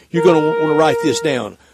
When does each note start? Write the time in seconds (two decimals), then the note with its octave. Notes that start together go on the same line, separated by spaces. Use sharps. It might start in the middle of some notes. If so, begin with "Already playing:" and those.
0.14 A#4